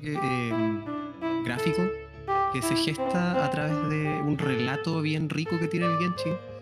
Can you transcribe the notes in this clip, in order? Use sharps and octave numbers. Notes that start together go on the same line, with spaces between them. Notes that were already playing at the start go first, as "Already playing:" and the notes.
G4
E4
D4
E4
A4
G4
E4
C4
C4
D4
G4
A4
A4
D5
C5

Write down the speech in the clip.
que, eh, gráfico que se gesta a través de un relato bien rico que tiene el Genshin